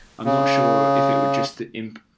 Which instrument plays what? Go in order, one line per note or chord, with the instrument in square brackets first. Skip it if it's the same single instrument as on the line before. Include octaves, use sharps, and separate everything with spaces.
[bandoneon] C#3